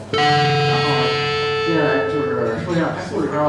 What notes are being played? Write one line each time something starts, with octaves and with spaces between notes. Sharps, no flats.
A4 F#5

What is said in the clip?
然后，接下来就是说一下拍故事片儿。